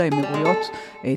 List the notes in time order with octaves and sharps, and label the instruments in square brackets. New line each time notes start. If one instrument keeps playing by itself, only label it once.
[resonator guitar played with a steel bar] G#4
G3
G#3
A4